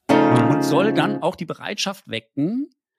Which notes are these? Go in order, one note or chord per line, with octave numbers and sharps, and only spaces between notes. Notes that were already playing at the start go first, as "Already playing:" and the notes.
C#3 F3 A3 D#4